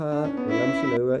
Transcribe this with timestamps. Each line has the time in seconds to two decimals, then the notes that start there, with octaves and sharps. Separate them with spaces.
0.12 D4
0.24 C#4
0.37 B3
0.49 C#4 E4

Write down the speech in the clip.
העולם של היוגה